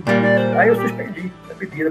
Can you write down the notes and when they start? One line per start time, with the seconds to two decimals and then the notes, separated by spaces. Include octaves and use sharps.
0.07 A#2 G3 A#3 D5
0.22 D5
0.37 C5
0.53 A#4
0.68 A4
0.77 G4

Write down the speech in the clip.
bucho. Aí eu suspendi a bebida,